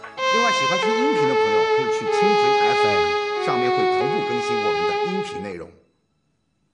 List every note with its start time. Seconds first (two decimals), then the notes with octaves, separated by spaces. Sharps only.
0.20 C5
0.83 A4
2.11 G#4
3.38 F#4
4.01 G#4